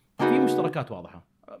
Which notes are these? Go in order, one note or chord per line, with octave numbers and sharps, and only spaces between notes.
C#3 A#3 B3 D#4 F#4 B5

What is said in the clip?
في مشتركات واضحة.